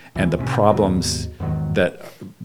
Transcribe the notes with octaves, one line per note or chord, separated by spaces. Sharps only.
C#2 E3
A2 C3 B3 C#4
D#2 G#2 B2 F#3
E2 G#2 D#3 F#3